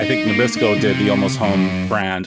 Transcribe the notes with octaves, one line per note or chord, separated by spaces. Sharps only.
D#4
A#3
D#4
C3
F#2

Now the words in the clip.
I think Nabisco did the Almost Home brand.